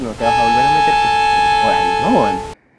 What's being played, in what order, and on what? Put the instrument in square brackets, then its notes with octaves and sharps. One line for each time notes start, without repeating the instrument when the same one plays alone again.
[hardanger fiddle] A4 G#5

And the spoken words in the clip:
no te vas a volver a meter porque por, ahí roban.